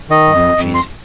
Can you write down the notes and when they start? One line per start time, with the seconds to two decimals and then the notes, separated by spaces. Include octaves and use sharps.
0.10 D#3 D#5
0.34 F2
0.57 F2
0.74 C6